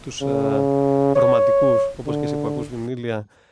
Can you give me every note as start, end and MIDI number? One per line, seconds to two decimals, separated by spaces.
0.22 1.14 49
1.15 1.89 73
2.06 2.64 50